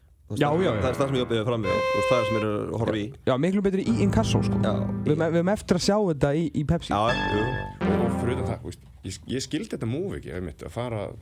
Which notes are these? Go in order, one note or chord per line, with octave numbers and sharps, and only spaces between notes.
E2
C5
B1 E2 A2 G3
G1 A5 G#6
F2 G3